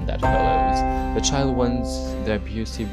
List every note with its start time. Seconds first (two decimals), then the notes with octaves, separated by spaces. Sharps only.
0.23 C3 C5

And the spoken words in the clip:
that follows. The child wants the abusive